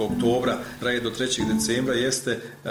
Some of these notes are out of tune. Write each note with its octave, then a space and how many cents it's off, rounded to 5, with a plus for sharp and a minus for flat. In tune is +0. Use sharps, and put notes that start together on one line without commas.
G3 +0 B3 +0
A3 +0 D4 +0